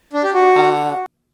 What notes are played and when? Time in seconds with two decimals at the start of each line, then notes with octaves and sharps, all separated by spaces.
0.13 D4
0.24 G4
0.34 F#4